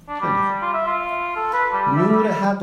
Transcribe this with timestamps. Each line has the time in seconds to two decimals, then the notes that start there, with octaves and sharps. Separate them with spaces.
0.08 D4
0.21 G3
0.62 F4
0.74 E5
0.87 F4
1.36 A4
1.53 B4
1.73 G3
1.97 E5
2.12 G3